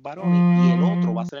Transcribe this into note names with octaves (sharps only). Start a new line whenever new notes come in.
F3